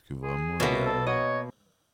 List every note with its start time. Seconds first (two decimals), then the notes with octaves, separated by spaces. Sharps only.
0.23 G#4
0.60 B2 A#3 C#4 F#4 E5
0.85 A4
1.07 F#4 C#5 D#5